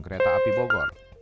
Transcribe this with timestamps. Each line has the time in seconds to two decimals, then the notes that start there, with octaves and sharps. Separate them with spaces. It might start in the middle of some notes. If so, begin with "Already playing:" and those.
0.20 C5
0.70 F6